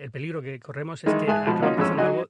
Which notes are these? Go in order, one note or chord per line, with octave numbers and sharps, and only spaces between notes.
D#3 E3 G#3 D#4
G#2 G#4 E5 G#5 A5 F#6
G#2 B2 F3
A#3 C#4 D#4 F4 F#4 A#4
A1 F2 G#3 C#4 E6
F#3 D#4 F#4 D#5 G#5 F#6